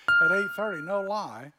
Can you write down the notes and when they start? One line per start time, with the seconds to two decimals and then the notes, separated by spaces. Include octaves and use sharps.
0.08 F6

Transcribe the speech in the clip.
at 8:30. No lie.